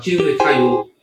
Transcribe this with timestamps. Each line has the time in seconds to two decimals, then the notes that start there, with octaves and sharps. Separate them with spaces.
0.20 G4
0.40 E4 G4 G#4 C5 G5 G#5